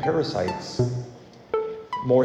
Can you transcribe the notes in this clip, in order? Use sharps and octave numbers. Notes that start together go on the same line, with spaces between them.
G5
A5
B2
A4
B5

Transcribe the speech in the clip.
parasites, more